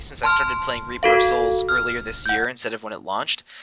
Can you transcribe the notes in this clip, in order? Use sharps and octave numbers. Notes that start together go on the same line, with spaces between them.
A5 C6 F6
F#4 A4 F5
F6
F#5 G6